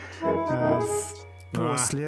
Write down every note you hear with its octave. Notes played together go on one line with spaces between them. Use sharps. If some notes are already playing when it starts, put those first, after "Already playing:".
F#2 E3 G#3 E4
E4
D#4
F#2 D#3 A3 D#4
E4
G#4
G#4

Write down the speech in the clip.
Э, в- После...